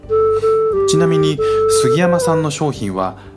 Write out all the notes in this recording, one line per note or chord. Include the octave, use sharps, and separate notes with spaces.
A4
A4
G4
A4
C5
B4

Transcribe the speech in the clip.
ちなみに杉山さんの商品は